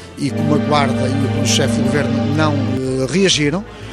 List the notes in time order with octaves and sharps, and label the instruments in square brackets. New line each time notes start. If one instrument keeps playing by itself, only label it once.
[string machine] G#2 G#3 A#3 D5 G5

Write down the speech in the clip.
e como a Guarda e o chefe do governo não eh, reagiram,